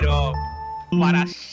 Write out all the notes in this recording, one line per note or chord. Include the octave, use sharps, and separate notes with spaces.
D2
A5
F3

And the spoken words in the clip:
Pero para